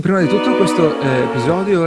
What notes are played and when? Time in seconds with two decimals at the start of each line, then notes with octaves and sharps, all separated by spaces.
0.17 B3 D#4 F#4 B4 D5
0.89 A#3 C#4 F#4 A4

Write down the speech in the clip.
prima di tutto questo eh, episodio